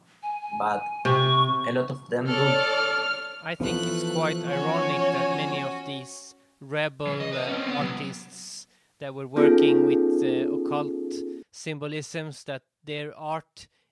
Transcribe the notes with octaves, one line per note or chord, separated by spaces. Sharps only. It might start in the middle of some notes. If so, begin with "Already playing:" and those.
G#5
G#5
C3 C#6
A4 C#5 D5 F6
E3 F3 A3 B3 F#6
C#4 F#4 C#5
E3
D#5
B4 D#5
C4 C#4
B3
C3 F#3
B3 C#4 D#4 F4 G#4 A4